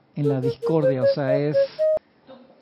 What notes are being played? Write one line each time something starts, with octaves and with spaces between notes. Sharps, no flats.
A4
A#4
A#4
C5
C#5
D#5
C#5
D#5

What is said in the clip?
en la discordia, o sea, es ¿Tú,